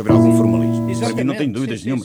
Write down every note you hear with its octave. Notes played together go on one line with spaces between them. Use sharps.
A#2 E4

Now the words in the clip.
haver algum formalismo. Para mim não tenho dúvidas sim, nenhuma.